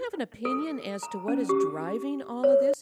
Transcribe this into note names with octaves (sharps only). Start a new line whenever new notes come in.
A4
A#5
C#4
G4
C#5